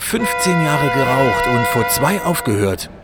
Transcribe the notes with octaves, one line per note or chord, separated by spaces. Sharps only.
B4 F5